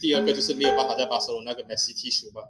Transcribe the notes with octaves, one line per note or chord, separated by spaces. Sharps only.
A3 G#4
G#4 A#4 G5